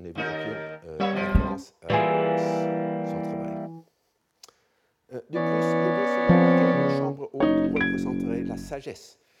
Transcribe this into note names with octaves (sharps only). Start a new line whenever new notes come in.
D#2 D#4 A#4
G3 A#3 C#5 E5
B2 F3
C#4
E3 G3 A#3 E4 F4 G#4
E3 B3 C#4 D5
F3 C4
C#3
F#1 D#4 C#5
G#6 D7